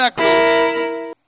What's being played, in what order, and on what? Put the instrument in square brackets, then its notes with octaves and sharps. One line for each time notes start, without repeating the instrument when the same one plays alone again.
[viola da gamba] E4 A#4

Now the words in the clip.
la cruz,